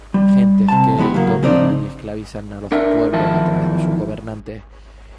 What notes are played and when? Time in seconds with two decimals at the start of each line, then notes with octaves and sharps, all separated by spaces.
0.14 G3
0.68 C3 A5
0.98 E3 G#3 B3 E4 G4
1.14 C#3 F#3 A#3
1.43 C#3 F3 C4 D4 D#4 D5
2.72 D4 A4 A#4 E5
3.13 E2 D#3 F3 E4 A5